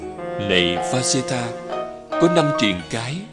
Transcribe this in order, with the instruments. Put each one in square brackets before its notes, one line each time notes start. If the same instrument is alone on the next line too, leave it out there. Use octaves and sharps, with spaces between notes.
[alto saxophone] F3
[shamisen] E4 F#5 G#5
E4 F#4 D#5
[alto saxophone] D#4 [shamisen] C#5 D#5 G5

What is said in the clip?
này Vasita, có năm triền cái